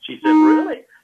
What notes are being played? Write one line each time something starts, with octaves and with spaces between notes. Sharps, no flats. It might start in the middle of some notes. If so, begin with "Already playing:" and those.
D#4